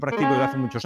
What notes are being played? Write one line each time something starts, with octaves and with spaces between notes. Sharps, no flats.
A#3
G#3
C#4